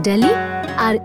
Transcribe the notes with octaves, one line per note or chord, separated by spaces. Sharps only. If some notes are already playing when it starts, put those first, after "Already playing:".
Already playing: B2
F#3 G#3 F#4
D#4
C#3 F#3 F#4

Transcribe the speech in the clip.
দিল্লি আর